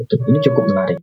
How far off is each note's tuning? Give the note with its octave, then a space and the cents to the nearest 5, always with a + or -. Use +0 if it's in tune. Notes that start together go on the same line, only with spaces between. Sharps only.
C#5 +20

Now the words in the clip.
itu. Ini cukup menarik.